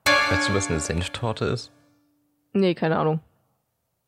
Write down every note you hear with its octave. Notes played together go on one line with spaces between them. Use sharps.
D4 C#5 D5 F5 G#5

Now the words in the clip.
Weißt du, was eine Senftorte ist? Nee, keine Ahnung.